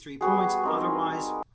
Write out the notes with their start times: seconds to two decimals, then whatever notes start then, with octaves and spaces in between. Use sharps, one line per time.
0.21 G3 B3 F#4 G#4
0.63 C4 D#4 A#4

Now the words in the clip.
three points. Otherwise,